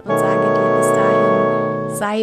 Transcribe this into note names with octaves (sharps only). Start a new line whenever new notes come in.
B2 D#3 A3 C#5